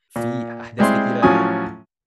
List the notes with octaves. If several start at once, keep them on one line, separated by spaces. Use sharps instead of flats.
A#2
G3 G#3 C4 E4 C6
A2 F3 F#3 C#4 G#5 D#6